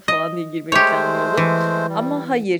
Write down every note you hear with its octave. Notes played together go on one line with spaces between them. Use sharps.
D#5
G#3 A3 G4 C5 C#5
E3
G3